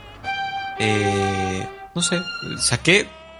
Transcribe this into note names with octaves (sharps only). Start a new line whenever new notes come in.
G5
G4
F6